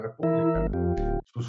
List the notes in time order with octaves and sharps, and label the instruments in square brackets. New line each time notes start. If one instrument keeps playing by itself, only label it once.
[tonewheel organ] E3 A#4 E5 [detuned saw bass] E4
[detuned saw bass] G1
[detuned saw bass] F2 [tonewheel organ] F4 G4
[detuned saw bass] D1